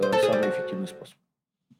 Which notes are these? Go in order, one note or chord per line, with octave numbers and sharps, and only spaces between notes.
C5
A4
G#4
G3
F#4